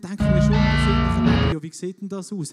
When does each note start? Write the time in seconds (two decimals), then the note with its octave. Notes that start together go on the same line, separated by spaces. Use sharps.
0.20 B1 F2 D3 G#3
0.53 A#3 A5
1.09 E3 F3
1.26 A1 D#2 C3 G3 C4 G#4